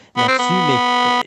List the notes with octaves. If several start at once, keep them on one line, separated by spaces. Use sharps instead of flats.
B3
C4
B3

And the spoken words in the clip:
là-dessus. Mais euh,